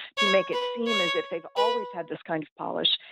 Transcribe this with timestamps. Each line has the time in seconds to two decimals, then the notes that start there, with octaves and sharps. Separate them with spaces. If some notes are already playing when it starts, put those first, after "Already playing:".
0.18 C#5
0.53 B4
0.88 C#5
1.57 B4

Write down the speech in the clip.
to make it seem as if they've always had this kind of polish.